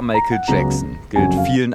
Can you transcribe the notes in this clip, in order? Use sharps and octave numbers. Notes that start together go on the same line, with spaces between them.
A#5
F#5
C#2 C#3 F#3 B3 A#5
F#1 F2 C#3 F#3 G#5
F5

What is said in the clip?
Michael Jackson, gilt vielen